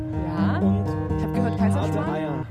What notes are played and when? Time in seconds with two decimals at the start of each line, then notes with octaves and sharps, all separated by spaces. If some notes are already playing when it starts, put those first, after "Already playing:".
Already playing: D#4
0.13 D#3
0.37 G2
0.61 G2
0.85 D#3
1.10 D#3
1.34 G2
1.58 G2
1.82 D#3
2.06 D#3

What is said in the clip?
Ja. und ich habe gehört Kaiserschmarrn.